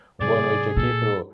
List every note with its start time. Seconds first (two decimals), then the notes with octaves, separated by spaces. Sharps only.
0.20 G#2 C3 F#3 G#4 D5
0.77 A#2 A4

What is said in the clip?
um, boa noite aqui para